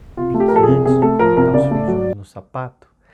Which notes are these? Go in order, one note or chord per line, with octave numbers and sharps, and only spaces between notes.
C3 F4
A3
G4
A#4
F3 A4
C2 G#4
C3 G#4
A3 A4
F3 A#4
C2 A#4
C#3 D5
A3
F#3